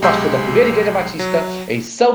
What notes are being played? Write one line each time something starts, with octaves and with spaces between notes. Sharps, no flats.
B1 G#3 G4 C6 E6 G6
F#3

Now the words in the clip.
pastor da Primeira Igreja Batista em São